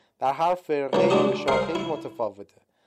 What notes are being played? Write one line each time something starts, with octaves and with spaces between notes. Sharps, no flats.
C#2 E3 F#3
G#3 D4 F#4 G4 D#5
G#4 A#4 C5 D#5 F5
E4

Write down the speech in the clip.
در هر فرقه ای و شاخه ای متفاوته.